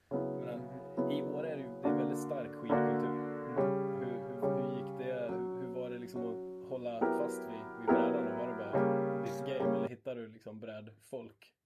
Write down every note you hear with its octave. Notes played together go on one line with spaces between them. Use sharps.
C#3 F#3 B3 E4
C#3 F#3 B3 E4
D3 A#3 D4 F#4
D3 A#3 D4 F#4
C#3 G3 C#4
C#3 G3 C#4
F#3 C#4 F#4
F#3 C#4 F#4
F#3 B3 E4 G4 A#4
F#3 B3 E4 G4 A#4
C#3 G3 A#3 C#4
C#3 G3 A#3 C#4